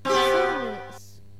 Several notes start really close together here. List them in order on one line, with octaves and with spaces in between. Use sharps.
C4 G4 B3